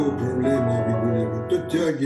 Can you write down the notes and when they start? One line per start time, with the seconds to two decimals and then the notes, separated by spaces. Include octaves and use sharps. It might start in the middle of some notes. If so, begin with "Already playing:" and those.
Already playing: F#2 D#3 G#3 F#4
0.44 E4
0.56 F#4
0.67 A4
0.78 C#5
0.93 C#5
1.04 A4
1.09 B4
1.24 E4
1.70 F#3 A3